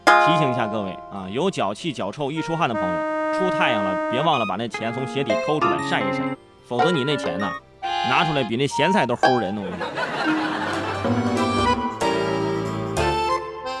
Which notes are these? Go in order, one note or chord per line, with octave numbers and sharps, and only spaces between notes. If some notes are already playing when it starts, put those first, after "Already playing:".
G#3 F4
A#4
D#4
D#6
A#3 G#4
C5 E5
C#3 E4 F4 A5 D6 D#6
A#6
C4
A#4 C5 F#5 B5 F6 A#6
G#4
C#4 D5
G#4 C5
C#6 D#6 A#6
F4 G#4 G5
A#5
G5 G#5
D#4
A2 A#3 B3
C#2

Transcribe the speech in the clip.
提醒一下各位啊，有脚气、脚臭、易出汗的朋友，出太阳了，别忘了把那钱从鞋底抠出来晒一晒，否则你那钱呢，拿出来比那咸菜都齁人。我跟你说。